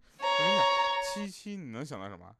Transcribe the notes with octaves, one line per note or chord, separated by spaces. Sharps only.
C#5 A#5